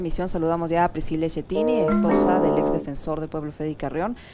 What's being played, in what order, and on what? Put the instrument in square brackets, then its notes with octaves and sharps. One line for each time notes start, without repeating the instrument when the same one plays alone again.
[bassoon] D#3
[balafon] G#3 F4
[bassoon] D2 [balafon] C4 D4 G4